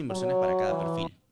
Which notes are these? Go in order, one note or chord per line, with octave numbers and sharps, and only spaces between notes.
F#3
E3